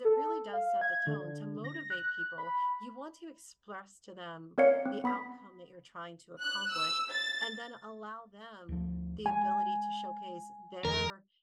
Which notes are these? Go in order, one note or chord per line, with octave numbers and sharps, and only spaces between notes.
A4
F5
G#6
D3
A#6
F#6
B5
C4 A#4 C#5 D5 F5 C#7
C4
B3 B5 D#6 B6
F#6
E6
A6
D2 F3
G#3 G#5
F2 D3 E3 A#4